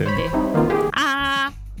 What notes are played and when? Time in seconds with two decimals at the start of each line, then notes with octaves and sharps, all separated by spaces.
0.06 C5 C#5 B5
0.33 G3 C4 D#4 E4
0.54 D#3 A#3 B3 F4
0.70 G4 G#4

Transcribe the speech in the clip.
scagliente. Ah!